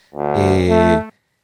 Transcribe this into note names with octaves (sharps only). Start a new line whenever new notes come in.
D2
A3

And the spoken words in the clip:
eh,